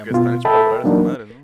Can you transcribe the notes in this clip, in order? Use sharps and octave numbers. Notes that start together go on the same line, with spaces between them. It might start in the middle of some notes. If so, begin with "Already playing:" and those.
B2 F4
A4 D#5 E5 G5 A5 B5
A#2 E3 F#3 A#3 D4 D#4